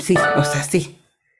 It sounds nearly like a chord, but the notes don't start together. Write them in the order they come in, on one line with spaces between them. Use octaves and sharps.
D5 E5 F#5 A4